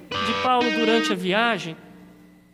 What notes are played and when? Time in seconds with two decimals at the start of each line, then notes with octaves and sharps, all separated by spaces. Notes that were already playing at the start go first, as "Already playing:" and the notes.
0.12 B4 D5
0.61 D#4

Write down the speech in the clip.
de Paulo durante a viagem,